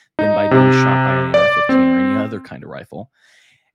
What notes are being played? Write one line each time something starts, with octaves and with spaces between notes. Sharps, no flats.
D#4
C3
D5
C4